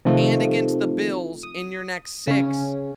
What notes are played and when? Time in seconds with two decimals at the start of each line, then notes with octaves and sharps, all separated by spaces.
0.05 C3 D#3 F3 A3
1.43 D#6
2.27 C#3 C#4